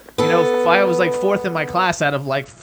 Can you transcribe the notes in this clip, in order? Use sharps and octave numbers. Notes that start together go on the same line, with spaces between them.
B3 A4